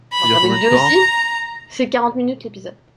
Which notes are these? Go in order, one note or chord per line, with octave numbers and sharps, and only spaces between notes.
B5
A#5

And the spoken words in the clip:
on va regarder le combien 2 de temps aussi. C'est 40 minutes l'épisode.